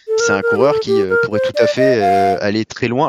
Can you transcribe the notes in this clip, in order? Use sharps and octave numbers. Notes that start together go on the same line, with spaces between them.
A4
A#4
A#4
G4
A4
G4
A#4
C5
D5
D#5
F5